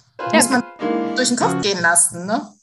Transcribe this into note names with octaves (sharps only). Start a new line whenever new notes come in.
F4 G#4 B4 C5
E3 G#3 A#3 D4 D#4
C#2 F3 F#4 F#5 C#6 D#6